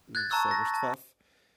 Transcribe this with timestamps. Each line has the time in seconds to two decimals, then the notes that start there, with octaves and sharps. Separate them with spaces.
0.15 F#6 G#6 A6
0.30 A5 A#5 C#6 E6 F#6
0.48 A6 A#6
0.74 A5